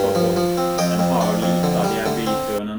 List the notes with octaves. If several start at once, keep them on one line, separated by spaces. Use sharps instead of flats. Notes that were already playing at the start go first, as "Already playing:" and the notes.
Already playing: G2
F3
F3
C4
F2 D#5 G5
F2
D4
F2
D3
G3
D3
C4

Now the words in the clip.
For en har jo lite av de her byturene.